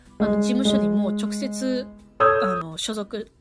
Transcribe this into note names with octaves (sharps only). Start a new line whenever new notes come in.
G#3
G#3
A4 C#5 D#6 E6 G6 G#6